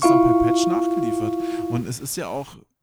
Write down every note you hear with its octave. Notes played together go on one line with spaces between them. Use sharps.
E4 F4 F5 C#6